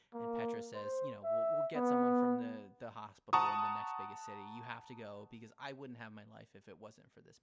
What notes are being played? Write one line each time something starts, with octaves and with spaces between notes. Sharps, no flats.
A#3
C5
E5
B3
F#5 A5 A#5 C#6 D#6